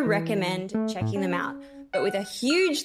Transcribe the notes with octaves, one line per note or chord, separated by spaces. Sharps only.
E3
A3
A2
C#4
F#5
F6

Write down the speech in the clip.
recommend checking them out. But with a huge